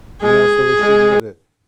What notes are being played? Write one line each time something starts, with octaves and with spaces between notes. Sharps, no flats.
G#3 G#4
G#3